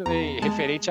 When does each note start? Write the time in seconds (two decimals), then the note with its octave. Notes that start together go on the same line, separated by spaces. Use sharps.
0.06 E2 A#5
0.42 G#3 A5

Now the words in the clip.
é, referente